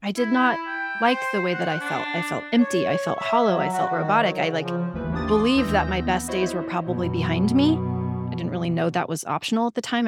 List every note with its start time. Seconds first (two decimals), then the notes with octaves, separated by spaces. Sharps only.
0.17 E4
0.67 G5
1.08 C5
1.54 F#5
1.81 D4
2.60 C#5
3.18 E5
3.47 F#3
3.73 F#4
3.91 D#3
4.19 F#3
4.38 C#3
4.62 F3
4.93 G1 D#2 E3 A3 B4
5.12 A#3 D4 G4 D#6 A6
5.27 C6 D6 D#6
5.55 D#2 E3 D4 E6 G6 A#6
6.00 B3
6.28 E4 F#4 C5 C#5 D#5 E5
6.86 F#2 B2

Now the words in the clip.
I did not like the way that I felt. I felt empty. I felt hollow. I felt robotic. I like believed that my best days were probably behind me. I didn't really know that was optional at the time.